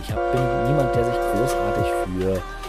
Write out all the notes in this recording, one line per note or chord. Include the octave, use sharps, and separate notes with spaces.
F4 B4 C#5 F5